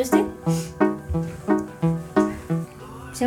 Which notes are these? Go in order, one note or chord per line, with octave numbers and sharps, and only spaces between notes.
G#3 D#4 F#4
E3
G#3 D#4 F#4
E3
G#3 D#4 F#4
E3
G#3 D#4 F#4
E3